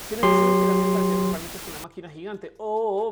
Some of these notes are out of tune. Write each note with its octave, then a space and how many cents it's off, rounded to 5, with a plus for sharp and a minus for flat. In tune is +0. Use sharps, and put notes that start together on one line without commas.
F#3 +0 G4 +35 C6 +0